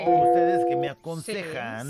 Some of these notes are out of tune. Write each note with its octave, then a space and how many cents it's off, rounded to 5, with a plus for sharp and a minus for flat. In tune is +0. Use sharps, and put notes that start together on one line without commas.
F4 -20 B4 +0 F5 +30